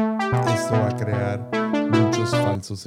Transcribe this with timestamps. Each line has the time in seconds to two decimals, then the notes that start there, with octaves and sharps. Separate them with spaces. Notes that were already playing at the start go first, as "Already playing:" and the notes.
Already playing: A3
0.19 G4
0.32 B2
0.47 E4
0.73 B2
1.12 B2
1.53 A3 E4
1.73 D4
1.93 B2 E4
2.13 F4
2.33 B2 D4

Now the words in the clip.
esto va a crear muchos falsos